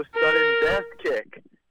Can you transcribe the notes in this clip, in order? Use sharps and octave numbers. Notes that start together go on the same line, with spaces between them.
A#4